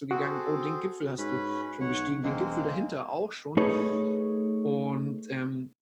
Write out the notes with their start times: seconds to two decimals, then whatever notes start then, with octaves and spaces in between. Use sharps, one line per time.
0.11 C4 F#4 G#4 A4
1.18 G#2 C#4 B4 B5
1.81 B1 C#5 F#5
2.23 E1 G#3 A#3 C4
3.57 A3 D#4 G#4 B4 C#5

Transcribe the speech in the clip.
du gegangen, oh, den Gipfel hast du schon bestiegen, den Gipfel dahinter auch schon. Und ähm,